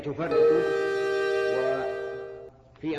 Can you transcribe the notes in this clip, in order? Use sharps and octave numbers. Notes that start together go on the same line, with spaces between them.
G4 A#4 D#5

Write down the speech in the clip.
تفرقه وفي